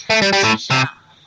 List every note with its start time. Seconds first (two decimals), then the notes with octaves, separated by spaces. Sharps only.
0.10 A3
0.22 G3
0.33 G3
0.44 A2
0.70 C3